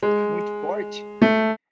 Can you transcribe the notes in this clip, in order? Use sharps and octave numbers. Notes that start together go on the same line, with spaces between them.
G#3
A3